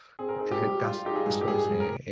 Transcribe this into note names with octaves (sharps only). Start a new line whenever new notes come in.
C4 G#4
A#4
D#4 G#4
G4
G3
G3 F4
D#4 G4
G#4
G2
G4
G2 G#4
G2
A#4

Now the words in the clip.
es el caso ese.